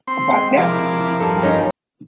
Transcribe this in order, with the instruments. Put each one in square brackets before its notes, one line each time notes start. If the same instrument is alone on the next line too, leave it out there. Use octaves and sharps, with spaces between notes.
[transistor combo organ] C4 C6
[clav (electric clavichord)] G#3 G5
[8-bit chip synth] C3 E4 D6 [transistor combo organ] F3 A#4
[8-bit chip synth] G2 G3 [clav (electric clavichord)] A4
[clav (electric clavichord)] C#4 D#4